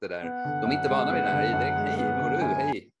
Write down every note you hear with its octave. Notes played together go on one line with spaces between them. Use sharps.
B3 F#5
D3
F#2
G#3
B3
D3
F#2
G#3
B3 F#5
D3
F#2 G#5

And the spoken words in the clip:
det där. De är inte vana vid det här direkt. Hej, hur mår du? Hej,